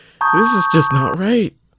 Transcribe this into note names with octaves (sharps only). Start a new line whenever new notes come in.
A5 A#5 C#6 D#6 G6 G#6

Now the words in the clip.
this is just not right.